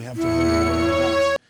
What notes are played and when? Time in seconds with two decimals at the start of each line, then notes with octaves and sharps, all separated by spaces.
0.16 E2 E4 C#7
0.58 C#5